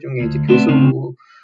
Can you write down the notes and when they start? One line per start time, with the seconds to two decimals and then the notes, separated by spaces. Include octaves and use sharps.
0.20 D2
0.48 A3 B3 C4 D4
0.69 C#3 C4 C#4